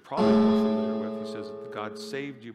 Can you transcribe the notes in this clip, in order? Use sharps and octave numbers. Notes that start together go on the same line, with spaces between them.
A2 G#3 A3